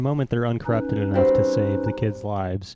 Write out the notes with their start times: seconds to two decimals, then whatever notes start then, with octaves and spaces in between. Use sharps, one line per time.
0.66 C#4 D#4 B4
1.14 G3 C4 F#4